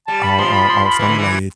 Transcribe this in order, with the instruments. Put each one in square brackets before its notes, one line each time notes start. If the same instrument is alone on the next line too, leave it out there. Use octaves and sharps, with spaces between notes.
[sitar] G3 [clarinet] A5
[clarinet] B5
[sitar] F3 [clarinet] C6
[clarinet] B5
C6
B5
[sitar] E3 [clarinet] B5
[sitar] D3
E3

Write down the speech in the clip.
á, á, á framlægi